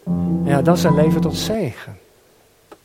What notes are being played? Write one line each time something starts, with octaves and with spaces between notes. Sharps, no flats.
F2
E3
E3
F2
F1 B5
E3
F2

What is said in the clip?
Ja, dat is een leven tot zegen.